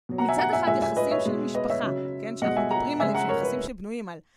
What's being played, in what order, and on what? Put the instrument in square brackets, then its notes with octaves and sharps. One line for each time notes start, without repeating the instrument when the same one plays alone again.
[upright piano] B2 F#3
F#5 A#5
E5 G#5
F#5 A#5
E5 G#5
A#2 G#3 E5 G#5
E5 G#5
B4 D#5
C#5 E5
B2 G#3
B4 D#5
C#5 E5
C#3 F#3
B2 G#3 D#5 F#5
E5 G#5
F#5 A#5
C#3 G#3 E5 G#5
F#5 A#5
A#4 C#5
B4